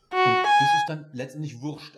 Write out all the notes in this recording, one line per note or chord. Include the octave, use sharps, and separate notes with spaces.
F#4
G#5